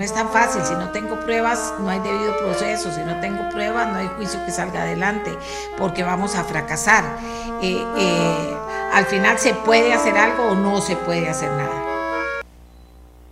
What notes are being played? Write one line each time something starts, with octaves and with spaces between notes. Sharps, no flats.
A3
C4
D#4
D#4
D#4
D#4
A3
A3
A4
D5
F4
F4
F4
F4
F4
A4
C#4
F4
A3
G#4
G#4
C#4
G#4
F4
G#4
A#3
A#3
A#3
A#3
A#3
A#3
A#3
D4
A3
A3
G4
C5
A3
A3
D4
E4
C#5
E4
G#4
C4
C4
G#4
E4
C#5
A#4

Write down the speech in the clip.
es tan fácil. Si no tengo pruebas, no hay debido proceso. Si no tengo pruebas, no hay juicio que salga adelante porque vamos a fracasar. Eh, eh, al final se puede hacer algo o no se puede hacer nada.